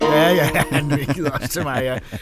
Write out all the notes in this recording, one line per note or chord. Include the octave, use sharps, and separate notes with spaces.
D#4 F4 A#4 B5 C6